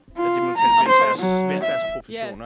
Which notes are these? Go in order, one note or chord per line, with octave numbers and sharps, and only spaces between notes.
F4
A#5
C5
F#3
E5